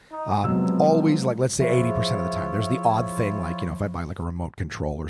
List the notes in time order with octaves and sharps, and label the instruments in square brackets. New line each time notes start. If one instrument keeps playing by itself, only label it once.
[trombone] D#4
[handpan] C3 B3 [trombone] F3 [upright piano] F#3 E6 [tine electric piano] G#3
[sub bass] F3 [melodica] E4 F4 C#5 [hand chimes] G#4 C5 E5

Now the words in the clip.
Um, always like let's say 80% of the time. There's the odd thing like, you know, if I buy like a remote control or